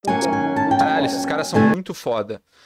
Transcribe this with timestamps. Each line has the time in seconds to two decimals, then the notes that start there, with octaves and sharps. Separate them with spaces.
0.07 F#3 A#3 C#4 G#5
0.33 G#5
0.56 A5
0.71 G5
0.81 G#5
1.54 C3 E3 A3 D4 G#5